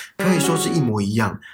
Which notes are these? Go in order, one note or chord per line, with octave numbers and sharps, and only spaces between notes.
G3
G#4
C#4
F#4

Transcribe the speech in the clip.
可以说是一模一样。